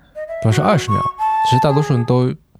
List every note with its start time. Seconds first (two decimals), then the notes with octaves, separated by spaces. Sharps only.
0.15 D#5
0.28 E5
0.49 F#4
0.89 C#6
1.19 A5
1.68 G#4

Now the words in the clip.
比方说二十秒，其实大多数人都